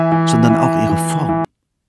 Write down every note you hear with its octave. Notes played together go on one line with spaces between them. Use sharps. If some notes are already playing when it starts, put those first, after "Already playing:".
Already playing: E3 E5 G#5
E3
E3
E3
E3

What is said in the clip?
sondern auch ihre Form.